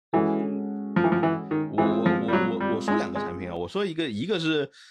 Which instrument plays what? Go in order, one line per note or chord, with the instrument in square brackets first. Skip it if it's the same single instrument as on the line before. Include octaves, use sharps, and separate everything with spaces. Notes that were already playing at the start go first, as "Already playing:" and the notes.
[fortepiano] E3 [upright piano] G#3 C#4 F#4 A4
[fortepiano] F3
E3
F3
E3
D#3
[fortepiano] E3 [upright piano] G#3 C4 F4
[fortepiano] F3
G3
F#3
G3
G#3
G#3